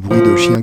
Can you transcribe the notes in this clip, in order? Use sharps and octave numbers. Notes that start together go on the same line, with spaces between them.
F3